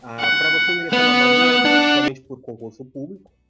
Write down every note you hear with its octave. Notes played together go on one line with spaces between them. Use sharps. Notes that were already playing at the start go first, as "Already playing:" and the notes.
F#5
B3 F#5
D4